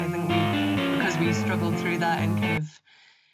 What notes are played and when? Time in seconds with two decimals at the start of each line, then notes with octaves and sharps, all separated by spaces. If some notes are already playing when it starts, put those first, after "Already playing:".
Already playing: F3
0.30 G#2 F4
0.53 D4
0.77 F3 C#4
1.00 B3
1.24 G#2 A3
1.72 F3
2.19 G#2
2.42 A3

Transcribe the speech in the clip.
I think mm-hmm. we because we struggled through that and kind of